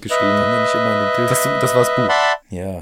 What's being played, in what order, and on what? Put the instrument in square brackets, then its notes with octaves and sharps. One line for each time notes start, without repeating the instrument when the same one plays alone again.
[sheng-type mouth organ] B4 D#5 E5
D5 E5 F#5 A5 B5 C6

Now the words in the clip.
geschrieben. Kommt doch nicht immer an den Tisch. Das, das war das Buch. ja.